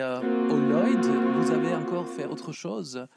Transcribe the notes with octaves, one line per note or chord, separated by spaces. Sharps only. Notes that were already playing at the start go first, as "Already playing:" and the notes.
A#3 C4 F4 F#4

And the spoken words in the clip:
euh, au Lloyd. Vous avez encore fait autre chose?